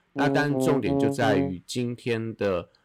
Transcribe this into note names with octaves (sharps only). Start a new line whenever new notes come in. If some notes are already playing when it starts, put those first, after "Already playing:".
C#3
C3
C#3
C#3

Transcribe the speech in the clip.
那但重点就在于今天的